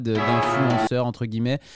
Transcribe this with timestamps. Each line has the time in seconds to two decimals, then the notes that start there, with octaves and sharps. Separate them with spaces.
0.15 B2 E4 G#4 C#5 E5
0.43 A#2
0.70 A2